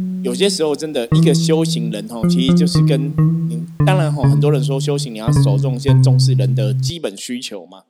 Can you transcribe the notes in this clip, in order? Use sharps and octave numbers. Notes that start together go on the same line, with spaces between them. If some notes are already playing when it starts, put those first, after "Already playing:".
Already playing: F#3
D#3
E3
F3
F3
D#3
D#3
E3
D3
C#3
D3
D3
C#3
C3